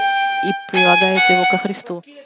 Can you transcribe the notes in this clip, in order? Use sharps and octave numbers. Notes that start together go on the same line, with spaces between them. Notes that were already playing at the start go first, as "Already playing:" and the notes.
Already playing: G5
G#5
F#5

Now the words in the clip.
и прилагает его ко Христу.